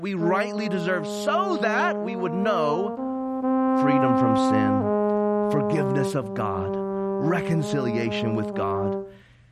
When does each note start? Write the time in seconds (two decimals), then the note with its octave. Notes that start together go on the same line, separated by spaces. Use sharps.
0.21 G#3
2.05 A#3
2.97 C4
3.43 C4
4.81 G#3
5.75 G3
6.21 G3
7.60 G#3
8.05 G#3
8.52 G3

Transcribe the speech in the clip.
we rightly deserve so that we would know freedom from sin, forgiveness of God, reconciliation with God,